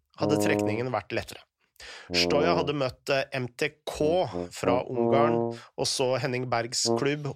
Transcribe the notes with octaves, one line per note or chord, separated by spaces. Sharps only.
G#2
F2
F#2
F2
F#2
A#2
A#2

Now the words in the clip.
hadde trekningen vært lettere. Stoja hadde møtt eh, MTK fra Ungarn og så Henning Bergs klubb